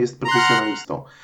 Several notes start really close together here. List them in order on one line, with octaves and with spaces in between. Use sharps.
A#5 C6 F#6 F#5 F6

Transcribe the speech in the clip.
jest profesjonalistą.